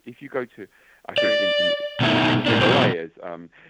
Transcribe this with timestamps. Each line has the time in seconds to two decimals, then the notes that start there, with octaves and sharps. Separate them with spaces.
1.18 D5
2.01 B2 D#3 A3 A#3 D#4 E4
2.46 A2 A#3 D4
2.61 B2 E3 F#3 G#3 C4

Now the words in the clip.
If you go to, I think, in, in, in the Himalayas, um,